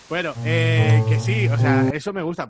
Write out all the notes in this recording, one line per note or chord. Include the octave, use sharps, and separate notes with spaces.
A#2
A2
A#2
C3